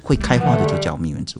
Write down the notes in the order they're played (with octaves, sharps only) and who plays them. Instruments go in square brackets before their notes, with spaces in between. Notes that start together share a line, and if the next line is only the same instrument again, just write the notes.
[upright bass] A3
G3
F3
[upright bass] E3 [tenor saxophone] B3
[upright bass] D3 [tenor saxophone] A3
[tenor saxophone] G3